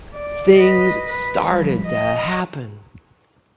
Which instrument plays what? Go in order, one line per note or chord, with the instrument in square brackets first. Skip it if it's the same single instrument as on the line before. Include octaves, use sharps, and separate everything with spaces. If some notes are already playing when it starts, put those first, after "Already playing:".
[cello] D5
B4 D#5
B4
F3 G3
D#5